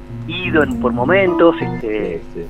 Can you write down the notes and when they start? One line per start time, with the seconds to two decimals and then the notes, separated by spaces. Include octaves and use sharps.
0.10 A#2
0.44 E2 B2 G3
0.68 C#2 A#3
0.94 G2 B2
1.26 E4 D5 A5 B5 D#6
1.60 B2 F3 A#4 F#5 A6 C7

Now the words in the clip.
ido en, por momentos, este,